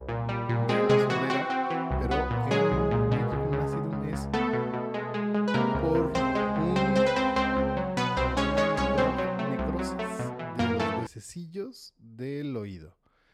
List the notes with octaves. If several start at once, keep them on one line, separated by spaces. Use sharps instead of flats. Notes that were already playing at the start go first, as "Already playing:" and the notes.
Already playing: C2
A#2
G3
A#2
G#3 C4 G#4
C3 G#3 G#4
E3 F#4
C4 F#4
C4
E3
C2
B3
A#2
F#3 G#3 G#4
C2
A#2
B2
C#2
C#2
C#2
C#2
C#2
A3 B3 A4
B2
B2
G#3
G#3
G#3
B4
C3 A#3 A#4
C#2
C3
C#2 C4 C5
G#3
C#2
C#2 C4 C5
C#2 C4 C5
B4
C#2 C4 C5
C#2 C4 C5
C#2
F#3
B2 B3 B4
C2 C4 C5
G#3 C#4 C#5
G#3 C#4 C#5
C2 C#4 C#5
B2 C4 C5
F#3
A3
C2
F#3
A3
B2
E3
F#2 A#3 A#4
E3 A3 A4